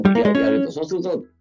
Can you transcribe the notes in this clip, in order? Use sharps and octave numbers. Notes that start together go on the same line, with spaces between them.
G3
A#3
G#3
C#4